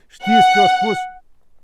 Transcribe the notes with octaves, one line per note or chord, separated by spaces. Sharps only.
F#5